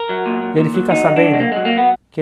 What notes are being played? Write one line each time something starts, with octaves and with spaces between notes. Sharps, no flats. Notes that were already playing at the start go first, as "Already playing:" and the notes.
Already playing: A#4
F#3
A#2
A#2
A#2
F#3
F#2 D#4
F#2
D4
F#2
G#3
F#2 A#3
F#3 G#3
A#3
F#3 B3